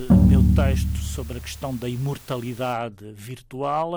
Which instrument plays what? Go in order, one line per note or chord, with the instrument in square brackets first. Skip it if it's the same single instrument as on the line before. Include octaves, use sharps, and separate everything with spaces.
[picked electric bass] D1 G2 F#3 A#3